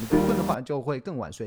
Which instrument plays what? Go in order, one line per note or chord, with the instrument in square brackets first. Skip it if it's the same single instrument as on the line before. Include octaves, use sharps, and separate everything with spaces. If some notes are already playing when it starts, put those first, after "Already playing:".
[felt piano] D#2 D#3 G3 F4 A#4